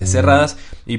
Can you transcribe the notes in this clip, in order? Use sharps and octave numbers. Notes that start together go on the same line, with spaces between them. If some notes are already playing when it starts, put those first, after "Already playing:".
Already playing: F#2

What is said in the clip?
cerradas. Y